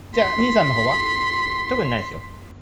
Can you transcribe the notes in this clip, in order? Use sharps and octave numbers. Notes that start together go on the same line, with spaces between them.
C6 B6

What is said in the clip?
じゃあ、兄さんの方は？特にないですよ。